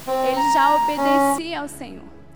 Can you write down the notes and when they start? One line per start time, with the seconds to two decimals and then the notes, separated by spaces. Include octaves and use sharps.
0.07 C4
0.37 A#5
0.97 C#4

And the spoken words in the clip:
Ele já obedecia ao Senhor.